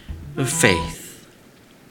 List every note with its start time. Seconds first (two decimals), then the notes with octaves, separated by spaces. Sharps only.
0.08 E2 D#3
0.23 D3
0.36 F4
0.50 E3
0.63 B4 B5
0.78 D1 D#2